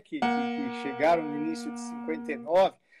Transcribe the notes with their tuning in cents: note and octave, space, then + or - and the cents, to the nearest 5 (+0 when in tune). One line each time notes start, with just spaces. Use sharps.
A#3 +25 F#5 +0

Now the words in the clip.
Que, que, que, chegaram no início de 59.